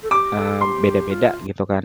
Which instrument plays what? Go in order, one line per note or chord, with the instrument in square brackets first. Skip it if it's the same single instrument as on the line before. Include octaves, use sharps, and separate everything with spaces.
[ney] A4
[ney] G4 [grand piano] D6
[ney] A4
[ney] G4 [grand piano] C6
[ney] G4
F4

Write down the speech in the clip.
eh, beda-beda gitu kan.